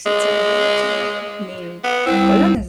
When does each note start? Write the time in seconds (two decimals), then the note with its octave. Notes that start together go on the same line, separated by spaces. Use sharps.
0.06 G#3
1.84 B3
2.06 G3 C4 E4